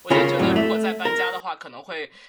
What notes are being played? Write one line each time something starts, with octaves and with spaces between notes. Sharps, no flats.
C#3 C#4 F4 A#4 C#5 B5
F2 A2 F#3
A3
A#4